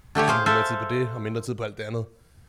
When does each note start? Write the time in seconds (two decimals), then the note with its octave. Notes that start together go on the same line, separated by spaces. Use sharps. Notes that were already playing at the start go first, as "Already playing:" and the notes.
0.15 D3 A3 G4 C#5
0.28 G#4 C5 F5
0.46 A4 C5 E5 F5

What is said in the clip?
så skal vi bruge mere tid på det, og mindre tid på alt det andet.